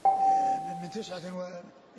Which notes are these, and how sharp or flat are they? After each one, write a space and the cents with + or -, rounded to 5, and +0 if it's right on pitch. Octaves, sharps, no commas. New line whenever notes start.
G5 -15